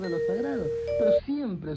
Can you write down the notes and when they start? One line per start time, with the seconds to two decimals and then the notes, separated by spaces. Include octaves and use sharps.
0.04 A#4
0.88 D5